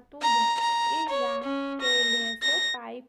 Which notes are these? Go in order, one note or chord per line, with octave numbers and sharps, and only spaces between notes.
A#5
A#5
C#5
C#4
A#6
A#6